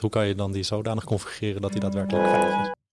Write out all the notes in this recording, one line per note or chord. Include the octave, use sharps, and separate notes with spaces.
G3
F2 B4 G#5